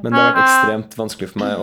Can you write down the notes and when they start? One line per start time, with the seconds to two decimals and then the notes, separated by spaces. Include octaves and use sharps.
0.13 C#4
0.35 C4